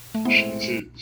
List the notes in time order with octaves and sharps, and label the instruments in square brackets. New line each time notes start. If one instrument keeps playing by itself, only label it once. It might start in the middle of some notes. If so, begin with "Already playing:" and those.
[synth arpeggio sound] A3
[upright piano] A2 G#3 C4 E4 [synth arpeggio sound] B3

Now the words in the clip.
Is it,